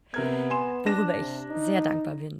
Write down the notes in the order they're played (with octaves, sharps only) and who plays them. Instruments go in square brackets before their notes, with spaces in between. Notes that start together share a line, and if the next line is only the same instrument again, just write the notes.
[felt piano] C3 A#4 G#6 [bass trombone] B3
[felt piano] G#5 C6 E7
D4 A#6 E7
[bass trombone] C3
D#4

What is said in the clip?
Mhm worüber ich sehr dankbar bin,